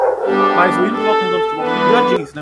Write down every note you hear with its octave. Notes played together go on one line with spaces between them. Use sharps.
G3 B3 D4 G4
A4
E3 B3 D4 B4